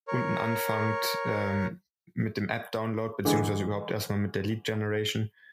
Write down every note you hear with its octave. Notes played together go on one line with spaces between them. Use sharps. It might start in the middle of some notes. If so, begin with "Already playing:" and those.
A#4 C#5 C#6
D3 E3 G#3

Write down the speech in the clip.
unten anfangt ähm, mit dem App-Download, beziehungsweise überhaupt erstmal mit der Lead-Generation,